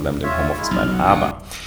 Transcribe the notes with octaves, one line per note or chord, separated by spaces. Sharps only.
F4 C#5 E5
G#3 E4 F4
B1 F6
F#5
D2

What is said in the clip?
bleiben und im Homeoffice bleiben. Aber